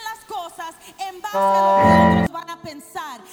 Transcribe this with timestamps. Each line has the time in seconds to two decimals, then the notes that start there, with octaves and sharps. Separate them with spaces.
1.34 G3
1.76 F2 A2